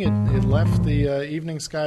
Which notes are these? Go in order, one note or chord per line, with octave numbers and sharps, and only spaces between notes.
G#2 G#3
A#1
G3
G#2
F3
A#1